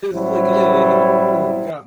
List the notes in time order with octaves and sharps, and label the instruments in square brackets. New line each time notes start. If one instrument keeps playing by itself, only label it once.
[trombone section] A1 F#3 G3 E4 C5